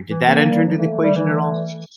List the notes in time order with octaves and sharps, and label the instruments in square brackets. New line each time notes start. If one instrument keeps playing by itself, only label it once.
[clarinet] E3
[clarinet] E3 [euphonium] A#3
[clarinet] F3
G3
F3
[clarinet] E3 [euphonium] A3
[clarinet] G3
E3
[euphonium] A3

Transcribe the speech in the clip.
Did that enter into the equation at all?